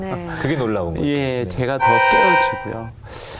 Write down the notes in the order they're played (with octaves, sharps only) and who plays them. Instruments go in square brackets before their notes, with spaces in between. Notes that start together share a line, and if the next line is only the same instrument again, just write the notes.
[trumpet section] B4 C5 G5 A#5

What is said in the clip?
네. 그게 놀라운 거죠. 예, 네. 제가 더 깨어지고요.